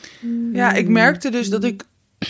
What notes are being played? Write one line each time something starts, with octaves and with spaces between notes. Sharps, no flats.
A#3
G3
F3
G3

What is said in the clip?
ja, ik merkte dus dat ik